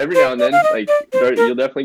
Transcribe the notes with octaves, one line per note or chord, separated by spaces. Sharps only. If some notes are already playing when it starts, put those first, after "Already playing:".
C5
D5
F5
D#5
D5
C5
A#4